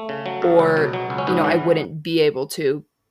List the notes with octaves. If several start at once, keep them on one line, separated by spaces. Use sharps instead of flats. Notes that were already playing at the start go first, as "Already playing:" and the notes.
Already playing: A3
C#3
F#3
F#2
C#2
B2
F#3
C#2
C#4
G#2 B3
E3